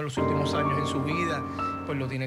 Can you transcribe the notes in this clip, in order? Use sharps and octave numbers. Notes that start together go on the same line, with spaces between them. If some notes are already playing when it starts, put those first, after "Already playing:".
F#2 D3 G3 A#3 D#4 C6
D6
C#6
D6
E6